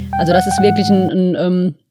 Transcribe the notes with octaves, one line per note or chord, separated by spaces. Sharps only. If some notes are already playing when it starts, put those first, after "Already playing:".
Already playing: E2 B2 G3
G5
F5
F#5
G5
G#2 E3 G#3 F#5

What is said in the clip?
Also das ist wirklich ein, ein, ähm,